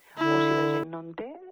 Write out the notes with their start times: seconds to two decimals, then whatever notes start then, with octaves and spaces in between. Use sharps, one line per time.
0.17 D3 E4